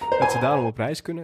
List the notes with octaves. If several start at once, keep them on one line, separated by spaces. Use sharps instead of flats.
A#5
C5
G#5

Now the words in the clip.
Dat ze daarom op reis kunnen.